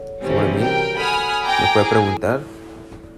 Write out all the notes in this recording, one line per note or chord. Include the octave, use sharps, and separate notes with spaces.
C3 D#3 E3 G3 C4 C#4
A#4 G5
F#5 G#5 B5 D#6 F6
G5 G#5 A#5 D6
G#4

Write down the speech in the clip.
sobre mí, me puede preguntar.